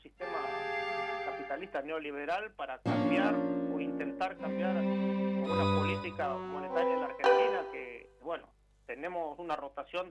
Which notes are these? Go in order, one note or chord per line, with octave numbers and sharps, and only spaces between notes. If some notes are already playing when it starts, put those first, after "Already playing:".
G4 G#4 F5 A5 D6
F3 A#3 C#4 D4
G3 C4
G2 B4 D#6
F#3
C4 B4
G4 B4